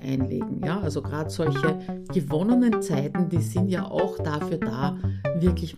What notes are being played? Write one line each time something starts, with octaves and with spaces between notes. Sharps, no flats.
G2
A3
F#3
G2
G2
G2
C#3 F#4
G4
F#3 F#4
F#3
C#3
C#3
F#3
G3 G4
G3
G3
A2
A2
G3
F#3 A4
G2
F#3
A3
F#3
G2
C#3 D5
E2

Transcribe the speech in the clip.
einlegen, ja. Also gerade solche gewonnenen Zeiten, die sind ja auch dafür da, wirklich